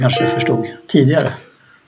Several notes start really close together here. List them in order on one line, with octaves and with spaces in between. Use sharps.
F5 A#4 E4 F4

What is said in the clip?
kanske förstod tidigare?